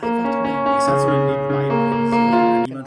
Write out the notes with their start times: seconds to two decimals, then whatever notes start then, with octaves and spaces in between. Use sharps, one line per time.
0.03 A#3
0.24 C#4
0.44 C#4
0.66 C#4
0.87 C#3
1.08 C#3
1.29 C#3
1.50 C#3
1.70 A#3
1.92 A#3
2.12 A#3
2.33 F4